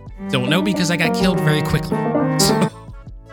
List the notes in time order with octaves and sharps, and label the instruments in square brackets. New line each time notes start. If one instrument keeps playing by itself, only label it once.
[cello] G3
[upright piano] D4
D#4
D4
[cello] F#3 [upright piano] A#3
[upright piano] G3
[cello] D#3 [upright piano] F#3
[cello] D#3 [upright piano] A3
[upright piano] A#3
D4
[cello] D#3 [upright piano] C4
[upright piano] G3
A3